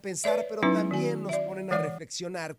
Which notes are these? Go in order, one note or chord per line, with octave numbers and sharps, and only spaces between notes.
B4 C#5 D5 E5
F#3 B3 C#4 D#4 E4 B4
D#3 F#4 G#5
D5 E5
E3 G#3 D5 D6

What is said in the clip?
pensar, pero también nos ponen a reflexionar